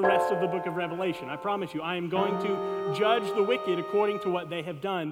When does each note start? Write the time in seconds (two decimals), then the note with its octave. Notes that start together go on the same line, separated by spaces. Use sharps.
0.03 F#4 A4 C5 D5 F5 G#6
2.16 F#3 F4 G4 A4 D#5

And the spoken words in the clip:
rest of the book of Revelation. I promise you. I am going to judge the wicked according to what they have done.